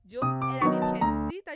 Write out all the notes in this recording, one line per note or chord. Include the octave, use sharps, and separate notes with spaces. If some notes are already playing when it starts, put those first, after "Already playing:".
C3 D#6
D6
D#3 F#3 B3 D#4 C#6
A5
D2 A#5